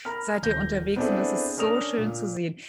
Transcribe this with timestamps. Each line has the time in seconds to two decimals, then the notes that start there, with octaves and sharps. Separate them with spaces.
0.05 A#4 A#5 B5 F6
0.43 D#1 G6 A#6
0.96 B3 C4 D4 E4 G#4 A4
1.57 C#4 D4 A#4 D#6 F7
1.98 A#2